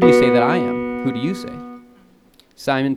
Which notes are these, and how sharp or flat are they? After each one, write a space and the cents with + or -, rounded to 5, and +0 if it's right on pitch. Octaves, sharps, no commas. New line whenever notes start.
B3 -20 F#4 -15